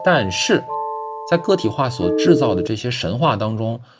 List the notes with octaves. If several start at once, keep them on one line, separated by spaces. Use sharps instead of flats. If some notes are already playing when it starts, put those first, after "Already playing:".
Already playing: C5 D#5 A5
A4 D5 A5 C6
D#4 A4 D#5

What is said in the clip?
但是，在个体化所制造的这些神话当中，